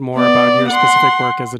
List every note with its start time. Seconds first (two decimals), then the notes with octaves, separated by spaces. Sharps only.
0.15 B3 D5
0.69 F#5 C6